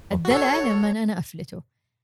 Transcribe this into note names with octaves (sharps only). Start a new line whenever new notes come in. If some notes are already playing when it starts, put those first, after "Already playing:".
F#4
A4
C#5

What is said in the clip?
الدلع لما أنا أفلته.